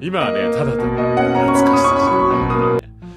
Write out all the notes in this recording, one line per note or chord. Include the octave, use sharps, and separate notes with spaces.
A#3 D#5
A#3
A#3
B2
B2 D#5
C#4 F#5
C#4 A#5
C#6
C#4 B5
C#4 D#6
C#6
C#4 B5
F#3 C#6
B2
A#3 D#6